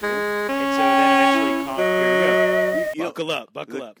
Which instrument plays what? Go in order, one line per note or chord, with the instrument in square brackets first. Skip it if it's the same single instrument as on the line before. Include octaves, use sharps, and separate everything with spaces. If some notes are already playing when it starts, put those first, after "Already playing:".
[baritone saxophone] G#3
C#4
[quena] G5
E4
[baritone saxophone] F#3 [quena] D#5